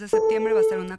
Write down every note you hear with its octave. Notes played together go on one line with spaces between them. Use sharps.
A4